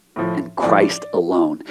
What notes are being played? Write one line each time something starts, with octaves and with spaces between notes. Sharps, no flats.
A2 F3
A2 F3 D5